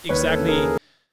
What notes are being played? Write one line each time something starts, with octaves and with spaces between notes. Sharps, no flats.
D#2 B4 C#5
A4 B4
C#3 E3
G#4 A#4